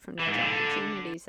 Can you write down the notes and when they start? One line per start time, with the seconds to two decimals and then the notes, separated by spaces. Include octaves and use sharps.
0.19 E3
0.27 G#2
0.35 A#2
0.42 D3